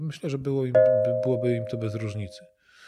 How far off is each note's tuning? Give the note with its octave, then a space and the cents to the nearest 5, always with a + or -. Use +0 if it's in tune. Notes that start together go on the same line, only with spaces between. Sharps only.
C5 +0 D#5 +0